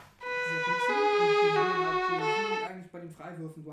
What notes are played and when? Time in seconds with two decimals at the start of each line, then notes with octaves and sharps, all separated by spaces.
0.24 B4
0.89 G#4
1.56 F#4
2.21 A4